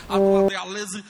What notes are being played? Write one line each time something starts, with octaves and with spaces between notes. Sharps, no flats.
G3